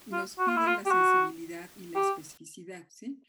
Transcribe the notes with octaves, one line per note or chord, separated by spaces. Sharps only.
F4
F#4
F4
E4
F4
G4
F#4
G4